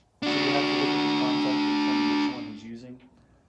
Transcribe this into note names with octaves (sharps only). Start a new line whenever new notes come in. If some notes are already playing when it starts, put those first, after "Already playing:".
D4 F#4